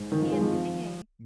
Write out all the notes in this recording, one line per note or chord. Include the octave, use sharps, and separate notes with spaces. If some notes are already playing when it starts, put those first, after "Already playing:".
Already playing: G#2
D#3
F3
G#3
F3